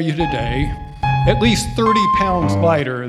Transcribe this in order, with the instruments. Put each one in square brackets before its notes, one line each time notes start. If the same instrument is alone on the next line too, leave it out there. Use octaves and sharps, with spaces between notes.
[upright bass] D#3 [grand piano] G#5
[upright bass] D3
C3
D3
D3
[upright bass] C3 [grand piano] G#5
[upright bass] B2
B2
B2
[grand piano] C6
[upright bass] F2
F2
G2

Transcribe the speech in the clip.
you today, at least 30 pounds lighter